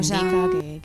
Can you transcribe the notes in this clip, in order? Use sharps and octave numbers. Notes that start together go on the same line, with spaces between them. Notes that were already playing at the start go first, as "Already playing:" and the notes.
F#4